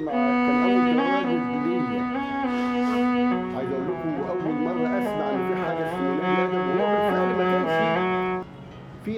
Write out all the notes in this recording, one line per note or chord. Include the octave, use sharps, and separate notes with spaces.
B3
C#4
B3
C#4
B3
F#3
F#3
E3
F#3
B3
B3
G#3
F#3
E3
F#3
F#3
F#3
G#3
F#3
F#3
E3
F#3